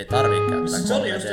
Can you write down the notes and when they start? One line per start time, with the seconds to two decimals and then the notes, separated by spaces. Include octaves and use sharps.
0.10 G#2 G#4
0.47 B3
0.84 G#3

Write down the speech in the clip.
ei tarvitse No käyttää siis se oli just 3Dtä.